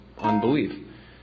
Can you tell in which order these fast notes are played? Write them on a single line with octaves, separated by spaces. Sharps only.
A5 D#4 F5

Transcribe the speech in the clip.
unbelief.